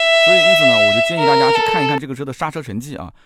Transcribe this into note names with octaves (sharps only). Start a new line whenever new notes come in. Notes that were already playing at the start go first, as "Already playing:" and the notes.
Already playing: E5
A#4
A4